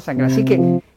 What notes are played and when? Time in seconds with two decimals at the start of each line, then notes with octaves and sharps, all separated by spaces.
0.16 C3
0.58 F3